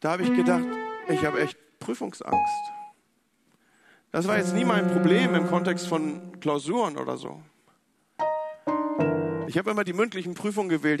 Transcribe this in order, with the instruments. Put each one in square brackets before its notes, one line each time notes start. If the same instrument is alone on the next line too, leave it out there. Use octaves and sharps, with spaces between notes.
[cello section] B3
A4
F#4
[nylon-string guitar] G#5
[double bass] F3 F#3
[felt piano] D#5 A#5
D4 D#4 C6
G1 D3 E3 A#4 E7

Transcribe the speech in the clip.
da habe ich gedacht, ich habe echt Prüfungsangst. Das war jetzt nie mein Problem im Kontext von Klausuren oder so. Ich habe immer die mündlichen Prüfungen gewählt.